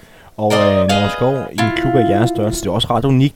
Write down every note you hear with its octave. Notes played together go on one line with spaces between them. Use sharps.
A#4 C5 D5 D#5
G#4 B4 D#5 F5
E4 F4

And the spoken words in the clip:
Og øh, Norge Skov i en klub af jeres størrelse, det er også ret unikt,